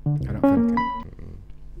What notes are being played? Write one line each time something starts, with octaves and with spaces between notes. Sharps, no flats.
D3
C2
C#4
A#3
B5